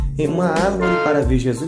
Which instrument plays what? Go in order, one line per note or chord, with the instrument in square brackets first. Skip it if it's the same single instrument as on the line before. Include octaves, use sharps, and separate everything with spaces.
[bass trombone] F#2
[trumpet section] D#4 F5 C6 [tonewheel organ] A4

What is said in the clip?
em uma árvore para ver Jesus.